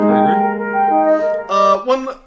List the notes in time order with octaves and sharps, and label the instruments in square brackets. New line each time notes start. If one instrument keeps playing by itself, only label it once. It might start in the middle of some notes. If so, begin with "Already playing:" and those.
Already playing: [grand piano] G#3 [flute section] D#4
[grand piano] A#3 [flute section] G5
[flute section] A#4
A#4
A#4
G5
D#4
D#5
A#4
A#4
D#5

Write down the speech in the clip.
I agree. Uh, one